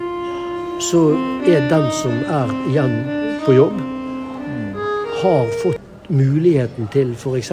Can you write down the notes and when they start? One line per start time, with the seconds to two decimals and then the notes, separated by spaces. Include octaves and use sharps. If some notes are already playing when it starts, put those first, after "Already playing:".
Already playing: F4
1.08 C4
1.41 D4
1.74 D#4
2.08 D4
2.41 C4
2.74 D4
3.07 D4
3.41 D#4
3.74 C4
4.40 D4
4.74 G#4
5.07 A#4